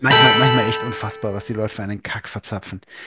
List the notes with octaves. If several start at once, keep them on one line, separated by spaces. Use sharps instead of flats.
A4 G5 B5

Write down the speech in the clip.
manchmal, manchmal echt unfassbar, was die Leute für einen Kack verzapfen.